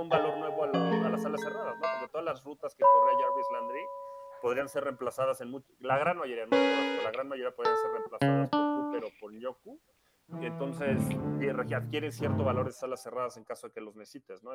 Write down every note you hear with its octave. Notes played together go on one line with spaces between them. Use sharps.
G#4 A4 D#5 F5 G5 G#5
F3 C#4 F5 C#6 G#6 F#7
A3 G#4 A4
A#5 G6
E5 A#5 C6 D6 G6 C7
C#5 B5
C#4 G#4 A#4 B4
A4
C#3
D4
E3
F#1 A2 D3 G#3 A3 C4
D2 D3
A#2
G2 C3 D#3 A3